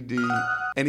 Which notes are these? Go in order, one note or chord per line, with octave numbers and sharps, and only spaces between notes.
F6
D#6
F#5
F#6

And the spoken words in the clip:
D, and